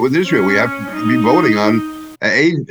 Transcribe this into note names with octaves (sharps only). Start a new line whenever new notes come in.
C#4
D#4